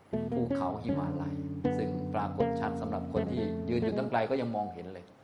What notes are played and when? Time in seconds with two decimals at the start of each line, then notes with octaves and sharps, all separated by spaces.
0.13 E2 B2 A3
0.32 A#3
0.50 C#4
0.89 F#2 D3 C#4
1.64 F#2 D3 B3
2.40 F2 C#3 A#3
3.15 F2 C#3 A3
3.26 G#3
3.37 A3
3.82 A3
3.92 B2 G#3